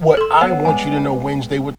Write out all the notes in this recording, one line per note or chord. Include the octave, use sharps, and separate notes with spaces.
A4 C6 E6
B3 C#5 F#5
G3 G#3 G#5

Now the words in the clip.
what I want you to know Wednesday with